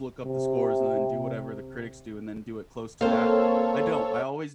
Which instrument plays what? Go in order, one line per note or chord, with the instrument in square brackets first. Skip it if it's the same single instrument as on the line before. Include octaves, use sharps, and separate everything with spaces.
[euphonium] C3
[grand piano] A#3 C4 [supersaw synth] A4 C#5 [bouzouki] C5 F5